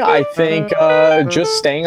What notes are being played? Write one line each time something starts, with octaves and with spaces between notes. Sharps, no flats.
A#4
D5
E3
G#3
D5
B4
G5
F3
A4